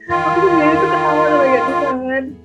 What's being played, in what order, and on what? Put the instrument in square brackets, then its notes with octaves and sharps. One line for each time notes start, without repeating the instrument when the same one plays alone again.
[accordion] D#3 F4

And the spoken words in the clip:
Aku tuh biasanya tuh ketawa tuh kayak Tuhan